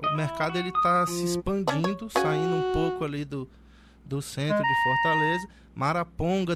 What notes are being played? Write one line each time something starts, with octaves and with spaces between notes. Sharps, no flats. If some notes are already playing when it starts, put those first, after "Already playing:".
D#5
E4
F#4
D#6
F3
C#4 D4 D5
C#5
C#3 C#4 F#4 G#5
G#3
A#5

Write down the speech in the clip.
o mercado ele está se expandindo, saindo um pouco ali do, do centro de Fortaleza. Maraponga